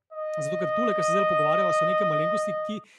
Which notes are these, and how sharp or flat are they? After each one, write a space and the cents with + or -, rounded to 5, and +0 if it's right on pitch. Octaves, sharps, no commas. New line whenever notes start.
D#5 -10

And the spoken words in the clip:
Zato, ker tole, kar se zdaj pogovarjava, so neke malenkosti, ki